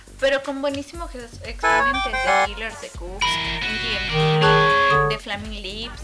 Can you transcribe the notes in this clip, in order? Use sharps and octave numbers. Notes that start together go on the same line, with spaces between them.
E4 A4 B4 G#5
C#5
G5 D6
C5 G5
G3 F#5 G#5 C6
E3 A#4 B5
B3 F#4
D#3 A#4 D5
C4 G#4 C#5 A5 B5 F#6
D3 D#6